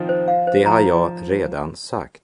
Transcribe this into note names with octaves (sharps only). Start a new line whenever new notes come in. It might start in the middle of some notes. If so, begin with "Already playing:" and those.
Already playing: D#3 F3 C4 D#4 F4
C5
F5
C5
F3 A#5